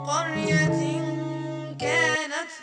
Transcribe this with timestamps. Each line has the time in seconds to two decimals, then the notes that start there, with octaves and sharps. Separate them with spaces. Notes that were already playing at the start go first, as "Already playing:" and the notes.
Already playing: C#3 C#5 F#5 A5 C#6
0.35 G#3
0.42 F#3
0.50 E3
0.59 D#3
0.66 C#3 E4 A4 D#5 A5
1.80 B2 G#4 B4 F#5